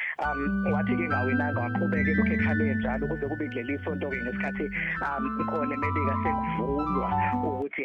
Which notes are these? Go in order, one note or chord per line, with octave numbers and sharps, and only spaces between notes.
B1 D6 F#6
G3
A2
B3
G2 E6 G6
B3
A2
G3
E2 B6
A6
A3 G6 B6
B6
G2 F#6 A6
A3
A1
D3
A2
B3
F#2
F#3
C2 F#6 A6
G3
G1
E3
A6
B1 E6 G6
D6 F#6
A3
C6 E6
A2 C6 E6
B3
E6
F#2 B5 D6
E6
A3 D6
C6
C2 G5 B5
E3
B1
E6
D6
F#3 C6
B5
G2 F#5 A5
B3